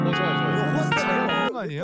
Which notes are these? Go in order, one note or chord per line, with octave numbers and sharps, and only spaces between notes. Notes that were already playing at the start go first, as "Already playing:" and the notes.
Already playing: D3 F3 A3 C4
F#4 G#4
A#4
F3 G#3 B3 G4 A4
G#4 A#4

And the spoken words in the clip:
어 좋아요 좋아요. 이거 호스트 자격 없는 거 아니에요?